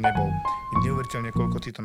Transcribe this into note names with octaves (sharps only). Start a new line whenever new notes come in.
F#5
F#1 F#2 D#3 G#5
C6
G#1 F#2 F3 A#3 C#6
A#1 A#2 F3 A#3